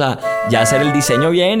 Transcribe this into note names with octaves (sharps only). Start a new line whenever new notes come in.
A2 C#5 E5
G#3
C#5 E5
D4
A2 D5 F#5
A2 B4 D5